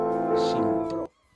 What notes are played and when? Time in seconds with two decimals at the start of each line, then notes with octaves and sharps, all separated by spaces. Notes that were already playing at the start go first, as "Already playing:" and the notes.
Already playing: A2 E3 A3 C4 F4 A4
0.30 A4
0.57 E4